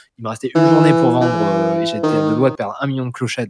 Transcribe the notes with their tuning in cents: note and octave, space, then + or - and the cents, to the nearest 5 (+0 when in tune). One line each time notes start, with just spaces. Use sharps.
E3 +10
E3 +35
D#3 -5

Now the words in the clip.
il me restait une journée pour vendre. euh, et j'étais à deux doigts de perdre un million de clochettes.